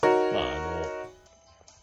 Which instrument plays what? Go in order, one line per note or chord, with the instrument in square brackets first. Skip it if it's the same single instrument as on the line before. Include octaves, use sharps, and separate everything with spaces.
[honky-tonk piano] D#4 F#4 A#4 C#5